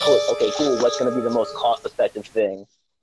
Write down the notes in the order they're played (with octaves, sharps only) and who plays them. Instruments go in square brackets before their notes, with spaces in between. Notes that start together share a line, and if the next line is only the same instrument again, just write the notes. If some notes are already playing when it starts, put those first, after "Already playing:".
[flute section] G#4 A4 [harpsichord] D5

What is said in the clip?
cool, okay, cool. What's going to be the most cost effective thing